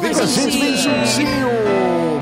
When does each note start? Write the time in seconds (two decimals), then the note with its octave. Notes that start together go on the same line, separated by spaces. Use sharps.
0.09 A2 F3 B3 F5
0.87 B2 A3 D4 D5
1.26 C5
1.65 E3 B3 D4 E5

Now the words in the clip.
Vem com a gente, vem juntinho!